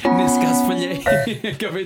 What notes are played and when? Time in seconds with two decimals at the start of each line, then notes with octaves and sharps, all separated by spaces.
0.05 B3 C#4 F4
1.06 C#5 E5 F5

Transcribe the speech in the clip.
Ai, nesse caso falhei, acabei